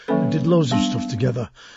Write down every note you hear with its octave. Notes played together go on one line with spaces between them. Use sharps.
D#3 F#3 A#3 C#4 A4 B4
G3 B3 D4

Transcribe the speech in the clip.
and did loads of stuff together.